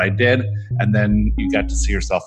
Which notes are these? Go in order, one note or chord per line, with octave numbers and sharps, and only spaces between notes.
G#2
B2
A1
C#4
A1